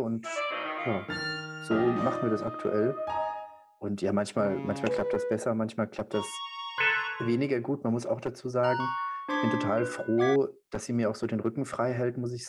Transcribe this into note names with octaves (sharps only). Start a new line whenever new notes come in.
E4
D5
B2 F#3 A#3 C4 D#4
D#3
A2 D#3 F4
D#3 F6 A6
A#1 G4 G#4 D#5
D#4 F4 D5
G#5 A#5
C#3
B4
A#5 C#6
A4 B4 C6 F#6 G#6
A#5 F#6
C#6
D4 C5 C6 D6 G#6 B6
B4
F5 F#5 D6 G#6 B6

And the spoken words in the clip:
Und ja, so machen wir das aktuell. Und ja, manchmal, manchmal klappt das besser, manchmal klappt das weniger gut. Man muss auch dazu sagen, ich bin total froh, dass sie mir auch so den Rücken frei hält, muss ich